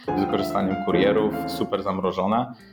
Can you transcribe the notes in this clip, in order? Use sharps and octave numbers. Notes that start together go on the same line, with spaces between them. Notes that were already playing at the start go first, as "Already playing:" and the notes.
D2 D3 F3 G#5
G5
F5
E5
E5
F5
D#2 C#3 E3 A3 C4
F5